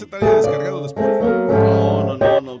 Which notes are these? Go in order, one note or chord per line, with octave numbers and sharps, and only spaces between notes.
G3 A3 B3 G#4
C#3 D5
G#3 A3 C4
F#3 A#3 B3 A#4
G#2 F3 G3 A3 C#4
G4 C#5 D#5 G5